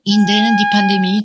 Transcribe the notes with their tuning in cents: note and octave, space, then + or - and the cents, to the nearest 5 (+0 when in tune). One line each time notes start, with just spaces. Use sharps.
G#5 -25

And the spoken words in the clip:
in denen die Pandemie